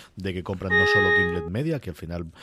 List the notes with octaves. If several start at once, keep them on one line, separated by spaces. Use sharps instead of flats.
G#4 A#6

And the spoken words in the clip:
de que compran no solo Gimlet Media, que al final,